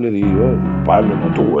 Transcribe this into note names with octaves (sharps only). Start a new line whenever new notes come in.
C#2 C#3 F#3
C#2 C#3
A1 A2 F#3
D#3
E3
D#3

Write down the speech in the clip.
le digo, Pablo no tuvo